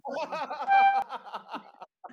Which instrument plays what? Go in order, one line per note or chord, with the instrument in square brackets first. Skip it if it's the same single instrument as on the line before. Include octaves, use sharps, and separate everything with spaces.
[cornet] G5